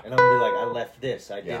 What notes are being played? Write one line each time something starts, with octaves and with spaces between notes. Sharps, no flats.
B4